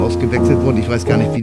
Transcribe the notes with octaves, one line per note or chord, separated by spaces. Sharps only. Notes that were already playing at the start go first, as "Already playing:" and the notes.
Already playing: F2 F3 A#3 F4
F2 F3 A#3 F4
D#3 C#4 G#4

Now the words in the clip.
ausgewechselt worden. Ich weiß gar nicht, wie